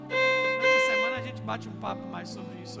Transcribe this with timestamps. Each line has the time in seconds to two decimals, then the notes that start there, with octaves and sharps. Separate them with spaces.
0.12 C5
0.61 C5